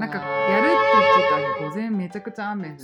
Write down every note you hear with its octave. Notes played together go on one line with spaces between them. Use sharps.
A4 C#5